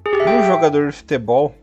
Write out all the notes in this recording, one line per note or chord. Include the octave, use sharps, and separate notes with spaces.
G#4
G4
E5
G5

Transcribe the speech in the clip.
pro jogador de futebol.